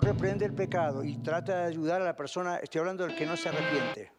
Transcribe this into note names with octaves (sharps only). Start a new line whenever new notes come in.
A#2 C#3 E3 A3
E4
E3 D#4 C5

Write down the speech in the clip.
reprende el pecado y trata de ayudar a la persona, estoy hablando del que no se arrepiente,